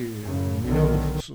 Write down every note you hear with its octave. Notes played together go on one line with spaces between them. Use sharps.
F#2 C#3
B1 D3 D#3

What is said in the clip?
миллионов,